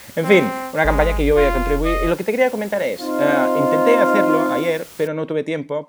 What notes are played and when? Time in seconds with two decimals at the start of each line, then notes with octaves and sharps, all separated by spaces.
0.24 C4
0.84 G#1 G#3
1.37 F1 F4
1.85 D#5
2.98 C4 D#4 F4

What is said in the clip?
En fin, una campaña que yo voy a contribuir. Y lo que te quería comentar es, eh, intenté hacerlo ayer, pero no tuve tiempo